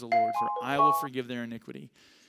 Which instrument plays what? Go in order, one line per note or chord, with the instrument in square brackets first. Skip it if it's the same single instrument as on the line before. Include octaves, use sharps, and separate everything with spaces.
[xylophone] F5
G#5 C6
B4
E5 G#5 C#6